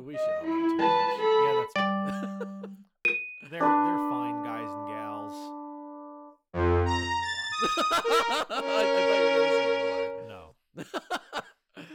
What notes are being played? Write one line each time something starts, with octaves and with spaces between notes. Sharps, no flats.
D#5
E4
B4 A5
A4 B5
G3 D5
D#7
D4 B4
F2
A#5
A6
D#6
A#4
C#4 A#4